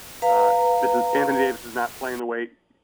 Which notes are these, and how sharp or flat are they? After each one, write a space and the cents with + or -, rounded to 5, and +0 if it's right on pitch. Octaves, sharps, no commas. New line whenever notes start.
B4 +0 F5 +0 A#5 -15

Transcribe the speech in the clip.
uh, this is Anthony Davis is not playing the way